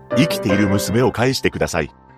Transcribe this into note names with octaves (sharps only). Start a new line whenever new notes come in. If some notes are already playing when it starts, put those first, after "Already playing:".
B2 D5
G3
B2 C5
G3
B2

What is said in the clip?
生きている娘を返してください。